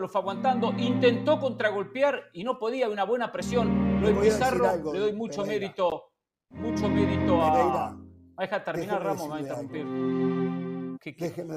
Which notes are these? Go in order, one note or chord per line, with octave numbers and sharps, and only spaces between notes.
A#2 G3 C4
D#2 C#3 G3 A#3
F2 C3 F3 G#3 D#4
C3 F3 C4 G4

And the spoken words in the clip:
lo fue aguantando, intentó contragolpear y no podía, una buena presión. Lo de Pizarro le doy mucho mérito, mucho mérito a. Pereira, Deja terminar, Ramos, me va a interrumpir. Déjeme